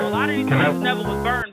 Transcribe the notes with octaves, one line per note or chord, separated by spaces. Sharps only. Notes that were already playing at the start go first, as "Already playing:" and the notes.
Already playing: G#3
G#2
C4
F3
G#3
C#2